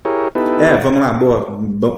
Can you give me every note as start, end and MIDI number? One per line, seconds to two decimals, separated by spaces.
0.05 0.28 64
0.05 0.28 67
0.05 0.28 68
0.05 0.28 70
0.05 0.28 73
0.35 0.77 59
0.35 0.77 63
0.35 0.77 64
0.35 0.77 67
0.35 0.77 69
0.35 0.77 71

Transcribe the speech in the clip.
É, vamos lá, boa.